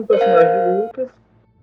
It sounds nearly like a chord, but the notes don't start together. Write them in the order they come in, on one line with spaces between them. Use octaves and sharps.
C5 A#4 F5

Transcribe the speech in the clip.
o personagem de Lucas.